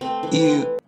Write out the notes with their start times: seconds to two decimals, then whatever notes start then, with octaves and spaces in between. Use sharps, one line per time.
0.01 A3 C4
0.23 E3
0.45 E3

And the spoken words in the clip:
и